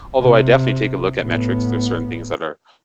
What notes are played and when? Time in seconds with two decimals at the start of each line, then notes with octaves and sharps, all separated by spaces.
0.20 C3
1.22 A2 B3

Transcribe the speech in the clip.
Although I definitely take a look at metrics. There's certain things that are